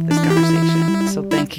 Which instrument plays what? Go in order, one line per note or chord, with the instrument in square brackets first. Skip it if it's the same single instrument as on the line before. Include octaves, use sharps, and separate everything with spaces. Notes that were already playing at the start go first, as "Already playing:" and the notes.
Already playing: [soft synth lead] E3
[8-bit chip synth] D4
G4
E4
[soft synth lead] G3
[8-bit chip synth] E4